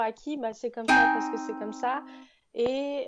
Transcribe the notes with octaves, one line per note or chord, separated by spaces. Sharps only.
C4 D#4 G5 G#5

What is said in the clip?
acquis, bah c'est comme ça parce que c'est comme ça et